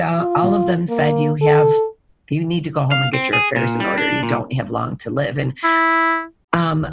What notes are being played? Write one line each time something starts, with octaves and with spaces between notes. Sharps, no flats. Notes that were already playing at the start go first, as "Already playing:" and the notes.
F4
A#3
A4
F5
C4
G#4
A#2
G3
D4
A#2
E4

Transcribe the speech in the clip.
uh, all of them said, You have you need to go home and get your affairs in order. You don't have long to live. And um,